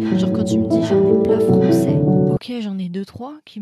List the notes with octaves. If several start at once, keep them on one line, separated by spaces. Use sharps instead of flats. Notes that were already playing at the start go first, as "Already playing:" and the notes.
Already playing: A2
F#3
A2
A2
A2 E3 E4
E3 G3 G4
A2 A3 A4
A2 A3 A4
C3 F#3 F#4
E3 E4
D3 E3 D4
C3 F#3 F#4